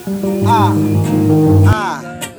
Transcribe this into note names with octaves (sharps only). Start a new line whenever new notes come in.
G3
G3
G#2
G#2
D#3
G#2
D#3
D#3
G2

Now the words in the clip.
ah ah